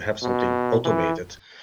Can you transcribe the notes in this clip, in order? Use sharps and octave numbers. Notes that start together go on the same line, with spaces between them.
B2
E3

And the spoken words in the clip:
have something automated,